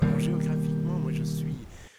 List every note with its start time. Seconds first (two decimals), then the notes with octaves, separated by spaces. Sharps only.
0.02 B2 D#3 G3 A#3